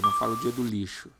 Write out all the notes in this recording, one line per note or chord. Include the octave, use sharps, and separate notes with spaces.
D6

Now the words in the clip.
Não falo dia do lixo.